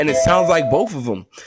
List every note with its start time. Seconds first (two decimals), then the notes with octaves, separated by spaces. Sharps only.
0.08 E4 C5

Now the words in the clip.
And it sounds like both of them.